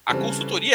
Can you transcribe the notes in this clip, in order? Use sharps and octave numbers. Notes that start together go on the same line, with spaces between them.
C#3 E3 G3 C4 A4